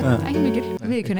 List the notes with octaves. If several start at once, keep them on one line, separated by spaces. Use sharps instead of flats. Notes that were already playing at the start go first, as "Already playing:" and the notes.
Already playing: F#2 E3
F#3 A3